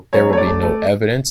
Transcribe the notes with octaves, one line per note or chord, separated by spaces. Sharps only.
F#2 C#5
A3 C#5
D5
A3
A3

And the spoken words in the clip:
there will be no evidence